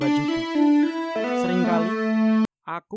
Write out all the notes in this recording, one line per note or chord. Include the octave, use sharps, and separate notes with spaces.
D4
E4
D4
E4
A3
B3
A3